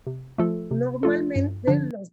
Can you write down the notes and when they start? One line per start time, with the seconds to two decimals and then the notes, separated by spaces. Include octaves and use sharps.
0.07 C3
0.38 F3 A3 F4 A4
0.71 C3
1.03 F3 A3 F4 A4
1.36 G2
1.67 D3 F3 D4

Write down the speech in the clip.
normalmente los